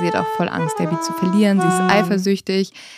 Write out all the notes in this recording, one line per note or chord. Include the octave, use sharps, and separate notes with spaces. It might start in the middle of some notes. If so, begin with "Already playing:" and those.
Already playing: A4
B4
A4
G#4
D#4
E4
F#4